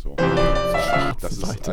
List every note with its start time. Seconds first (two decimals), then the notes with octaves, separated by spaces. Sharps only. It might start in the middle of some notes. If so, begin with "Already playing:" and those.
0.18 F2 C3 E3 C5
0.37 D5
0.55 D5
0.74 E5
0.88 F5
0.92 C#3 F3 E5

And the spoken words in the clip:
So. Ähm, das ist Seite.